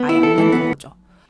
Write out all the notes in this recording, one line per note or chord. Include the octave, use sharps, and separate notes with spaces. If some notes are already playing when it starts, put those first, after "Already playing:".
Already playing: B3
E4
A4
E3
B3